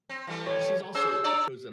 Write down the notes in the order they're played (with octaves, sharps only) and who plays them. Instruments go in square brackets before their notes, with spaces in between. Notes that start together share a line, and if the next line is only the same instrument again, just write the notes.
[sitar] C4
E3 G3 A3
[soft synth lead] C#5
[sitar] C#4 G#4 C5 [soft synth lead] E6
[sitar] D4 C#5 D5